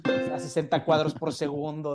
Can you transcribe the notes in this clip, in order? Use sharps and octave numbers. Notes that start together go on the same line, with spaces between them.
C4 F4 C5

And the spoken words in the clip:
a 60 cuadros por segundo